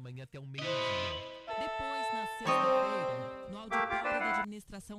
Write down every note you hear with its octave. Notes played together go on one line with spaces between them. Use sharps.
E4 B4 C5 D#5
A4 E5
G3 C4 C5 C#5 D#5
A3 A#3 G4 E5 D6
F4 G4 D6
D4 B4 C5 D5 G5 A5
E4 F5 F#5